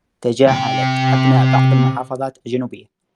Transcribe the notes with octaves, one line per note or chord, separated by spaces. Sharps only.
C3 G5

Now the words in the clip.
تجاهلت أبناء بعض المحافظات الجنوبية